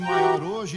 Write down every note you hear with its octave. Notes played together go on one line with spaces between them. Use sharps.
F#4 G4 G5 A#5